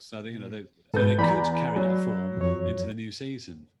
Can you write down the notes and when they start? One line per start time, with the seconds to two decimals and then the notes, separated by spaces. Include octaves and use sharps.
0.94 G#2 A4 B4 G6
1.18 E2 D5 A#5 B5
1.76 F#3
2.37 F2 C#5